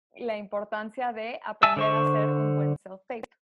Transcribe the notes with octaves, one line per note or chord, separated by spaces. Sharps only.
E5 G#5 A5 E6
D3 C5 C#6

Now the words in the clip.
la importancia de aprender a hacer un buen self-tape.